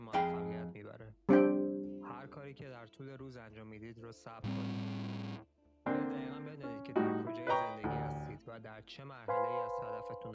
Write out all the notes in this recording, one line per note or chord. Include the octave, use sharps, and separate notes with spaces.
F2 G#3 G#4 F5 G5 B5
G3 C4 D4 G5
A2 G3 C4
D3 A#3 C4 D4
C#4
A2 G3 D#4 F#4
E4
B4 C#5 D#5 G5 A#5 C#6
A1 D2
B4 C5 F5 G#5 B5 C6